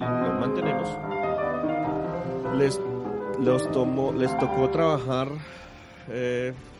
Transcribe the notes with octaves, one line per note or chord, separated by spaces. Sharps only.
B2 D#5
C4
G#3
G#1 F5
D3
G2
F5
D#2 D#5
B3 D5
D#5
D#3
F5
C2 D#5
F3
C5
C3
B1 B4
G3
B2
G#2 G#4
B4
G3
D#3 D5
F2 D#5
D#3
C3
D2 F5
G5
G3
F5